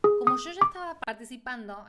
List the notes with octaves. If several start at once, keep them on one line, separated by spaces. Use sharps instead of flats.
G#4
D#6
D6